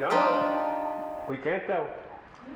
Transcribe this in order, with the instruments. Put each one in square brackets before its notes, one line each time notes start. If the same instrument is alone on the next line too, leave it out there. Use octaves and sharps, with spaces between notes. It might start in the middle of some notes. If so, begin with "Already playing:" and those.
[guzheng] D4 D#4 F4 G4 G5